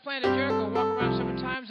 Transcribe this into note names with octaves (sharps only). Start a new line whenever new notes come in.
G2 G3 C4 G4
A4
A4
C2 C3 F3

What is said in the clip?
plan to Jericho, walk around seven times,